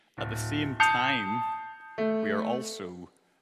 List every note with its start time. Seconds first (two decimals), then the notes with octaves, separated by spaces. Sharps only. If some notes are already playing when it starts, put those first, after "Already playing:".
0.18 D1
0.80 A5 D#6 G6 C7 C#7 F7
1.98 A3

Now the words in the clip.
at the same time, we are also